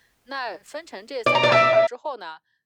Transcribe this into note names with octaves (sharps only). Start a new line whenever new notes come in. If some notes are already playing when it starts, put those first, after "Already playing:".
D5
A#5
D5
E5